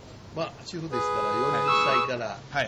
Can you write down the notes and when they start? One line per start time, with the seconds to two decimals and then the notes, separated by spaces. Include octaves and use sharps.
0.92 G#4 B4
1.67 C#6 E6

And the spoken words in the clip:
まあ、主婦ですから、40歳から、はい。